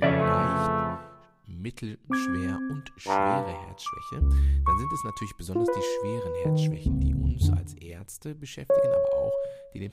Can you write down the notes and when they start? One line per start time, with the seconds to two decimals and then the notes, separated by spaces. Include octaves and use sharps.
0.02 F2 C#3 E3 C#4 B4 C#5 D5 E5
0.20 A3
2.10 C4 D6 G#6
3.07 G2 A#5
3.86 D6
4.21 C#2
4.66 C#6
5.55 F4
5.68 B4
6.45 D#3
6.86 D1 C#2 A#3 C4
7.41 F2 D3 C4 D4
8.70 C#5